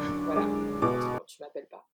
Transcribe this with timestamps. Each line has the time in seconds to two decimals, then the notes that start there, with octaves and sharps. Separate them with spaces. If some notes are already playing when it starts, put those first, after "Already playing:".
Already playing: F#2 D3 D4 C#6 D6
0.36 G#3 D6
0.82 B2 D6